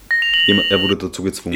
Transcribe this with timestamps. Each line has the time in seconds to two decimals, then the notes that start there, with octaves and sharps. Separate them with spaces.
0.11 A#6
0.22 F7
0.34 F#7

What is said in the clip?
er wurde dazu gezwungen.